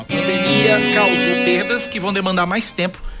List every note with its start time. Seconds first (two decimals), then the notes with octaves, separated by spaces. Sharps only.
0.11 G3 C#4
0.46 C#3 B3
0.81 F#3 B3
1.16 C#4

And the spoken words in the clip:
A pandemia causou perdas que vão demandar mais tempo